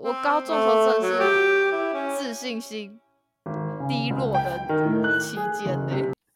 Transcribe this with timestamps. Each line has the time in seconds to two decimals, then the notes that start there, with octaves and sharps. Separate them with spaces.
0.02 C4
0.48 A3
1.00 F#3
1.20 G4
1.72 E4
1.94 C#4
3.46 G#1
3.80 C#3
4.10 C#2
4.35 G5
4.69 D#3
4.85 A2
5.04 F#6
5.37 G#4
5.66 F#1
5.92 C3